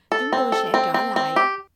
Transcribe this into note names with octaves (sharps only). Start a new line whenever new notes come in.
A4
C4
A4
C4
C4
C4
G4